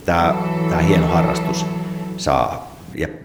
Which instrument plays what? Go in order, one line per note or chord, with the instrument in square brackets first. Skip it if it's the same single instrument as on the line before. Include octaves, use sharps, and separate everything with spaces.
[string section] E3 F#3 A4